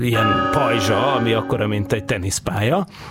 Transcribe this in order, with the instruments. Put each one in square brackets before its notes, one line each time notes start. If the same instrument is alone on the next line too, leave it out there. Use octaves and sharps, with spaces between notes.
[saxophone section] D#2 D4 F#4 [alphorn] C#4 [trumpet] G5 [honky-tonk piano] D#6 G#6 F7